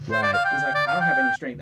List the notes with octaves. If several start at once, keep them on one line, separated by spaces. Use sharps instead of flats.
C5
D5
F5
G5
D5
F5
G5